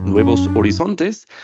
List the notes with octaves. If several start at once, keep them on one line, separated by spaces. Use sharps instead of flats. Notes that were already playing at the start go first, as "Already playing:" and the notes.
Already playing: F#2
C#4
D4
E4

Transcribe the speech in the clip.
Nuevos Horizontes,